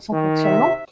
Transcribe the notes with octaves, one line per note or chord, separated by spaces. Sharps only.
D#3
C3 E5